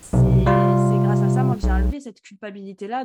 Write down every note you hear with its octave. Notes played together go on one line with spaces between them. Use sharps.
B1 C3
G3 F4
B1